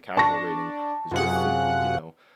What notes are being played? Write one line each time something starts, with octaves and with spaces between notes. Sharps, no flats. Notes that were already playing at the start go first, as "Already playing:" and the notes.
D4 A5 C#6 A#6
F#2 C3 G#3 F4 G#4 F#5
F4 F#4 G#5